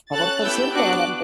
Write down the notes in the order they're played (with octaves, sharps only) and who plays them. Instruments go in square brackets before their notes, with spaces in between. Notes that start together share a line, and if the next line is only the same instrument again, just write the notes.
[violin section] C#4 F#4 A4 F#6 A6
B3 E4 G4 E6 G6
B3 D4 F#4 D6 F#6